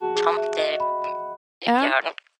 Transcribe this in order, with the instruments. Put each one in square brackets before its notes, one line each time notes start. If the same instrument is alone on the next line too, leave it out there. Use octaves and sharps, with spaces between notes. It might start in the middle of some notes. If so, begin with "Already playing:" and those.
Already playing: [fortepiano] F#4 [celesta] G#4 A5
[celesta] G#4
E5
D#5
B5
B5